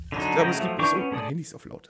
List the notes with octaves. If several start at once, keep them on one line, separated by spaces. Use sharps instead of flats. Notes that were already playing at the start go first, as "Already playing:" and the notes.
D3 F#3 D4 D#4
C#3 F#3 G#3 D#5 G5
F3 F#3 A3
E3 D4 G5 C#6 D6
B3 C#4
D3 A3 G#4 D5 D#6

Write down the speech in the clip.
ich glaube, es gibt nicht. Oh, mein Handy ist auf laut.